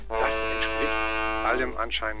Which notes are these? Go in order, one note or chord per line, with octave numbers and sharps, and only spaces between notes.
A2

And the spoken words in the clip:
Das entspricht allem Anschein